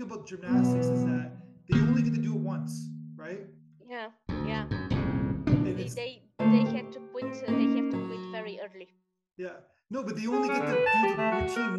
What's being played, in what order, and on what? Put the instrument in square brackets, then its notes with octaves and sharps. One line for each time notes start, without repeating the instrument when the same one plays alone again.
[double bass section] B2 E3 F#3 B3
[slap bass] D#3 A#3
D2
F#2
D#1 C2 F2 G#2
A#2 F#3 D4
[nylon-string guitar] D3 A3 A#3 C5
G4
C4
A#3 C#4 D#4
F#3
[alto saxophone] G#4
C#4
D3
B4
A5
G4
A3
F#4
A#4